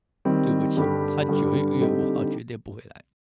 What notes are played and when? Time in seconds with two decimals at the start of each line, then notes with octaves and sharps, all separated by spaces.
0.25 D#3 G3 C4
0.77 G2 D3 G3 D4 G4
1.28 G2 D3 G3 D4 G4
1.81 D3 G3 C4 D#4 G4